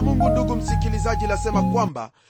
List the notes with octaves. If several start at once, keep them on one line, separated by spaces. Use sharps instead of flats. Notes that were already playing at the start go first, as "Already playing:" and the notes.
Already playing: G#1 F#2 C#3 G#3 D#4
F5
D#5
G#1 F#2 D#3 G#5
A#2 F#3 C4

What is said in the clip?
mungu ndugu msikilizaji lasema kwamba